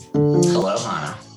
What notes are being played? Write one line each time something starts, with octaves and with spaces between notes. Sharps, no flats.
D3
F3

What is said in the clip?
Hello, Hannah.